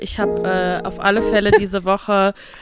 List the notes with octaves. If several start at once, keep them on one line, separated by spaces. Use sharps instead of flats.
F3 A#3 G#4 D#5
G#3 D#4 A#4